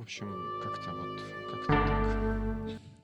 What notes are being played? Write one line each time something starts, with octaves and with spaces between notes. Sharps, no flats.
G#1 D5
G1 D3 A3 D4